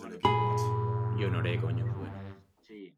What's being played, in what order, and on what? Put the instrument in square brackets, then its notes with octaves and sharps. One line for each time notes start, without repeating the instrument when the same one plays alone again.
[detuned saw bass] G2 [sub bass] A#2 [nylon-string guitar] G#4 [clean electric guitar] B5